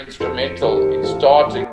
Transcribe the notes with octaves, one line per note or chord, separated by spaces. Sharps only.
F2 A4 C5
D#3 G3 G4 A#4
A1 F4 A4
A2 G3